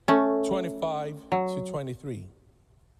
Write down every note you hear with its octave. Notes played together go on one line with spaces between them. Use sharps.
A3 C#4
F#3